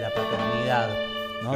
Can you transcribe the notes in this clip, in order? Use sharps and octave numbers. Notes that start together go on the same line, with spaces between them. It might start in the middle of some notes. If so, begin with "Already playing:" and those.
Already playing: D5
A3
G#3
A3 D5